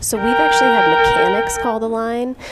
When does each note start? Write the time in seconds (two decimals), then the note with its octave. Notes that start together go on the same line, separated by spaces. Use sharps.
0.18 A#4 G5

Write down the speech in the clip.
So we've actually had mechanics call the line.